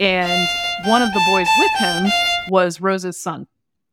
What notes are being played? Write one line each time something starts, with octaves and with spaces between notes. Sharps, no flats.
F5
G5
A5
A5
G5
F5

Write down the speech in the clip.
And one of the boys with him was Rose's son.